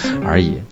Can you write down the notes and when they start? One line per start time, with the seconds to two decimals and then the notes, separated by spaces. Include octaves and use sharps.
0.04 C4
0.13 C#3
0.22 G3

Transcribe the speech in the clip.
而已。